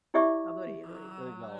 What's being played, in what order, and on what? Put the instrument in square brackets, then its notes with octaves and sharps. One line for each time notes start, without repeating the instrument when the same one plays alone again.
[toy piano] E4 G4 D5 E5 C#6 D6